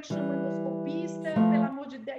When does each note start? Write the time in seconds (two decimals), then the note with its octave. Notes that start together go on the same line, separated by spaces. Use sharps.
0.10 E3 G3
1.36 F3 A3